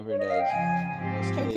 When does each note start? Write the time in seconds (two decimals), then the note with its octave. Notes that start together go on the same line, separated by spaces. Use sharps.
0.09 C#5
0.19 D#5
0.30 F5
0.40 G5
0.50 F2 C#3 F3 G#5
0.94 G#2 F3 C4 G4